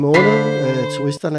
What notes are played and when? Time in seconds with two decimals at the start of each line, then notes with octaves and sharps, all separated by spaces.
0.14 D3 D4 C5 F5 B5 B6 C7